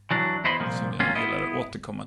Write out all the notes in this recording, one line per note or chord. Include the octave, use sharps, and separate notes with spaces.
E3 F#3 D4
E2 E4 C5 D#5 B5 C6
C2 A#2 F3
F#3 A#3 C4 C#4 F4
B3 E4 D#5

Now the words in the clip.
Som jag gillar att återkomma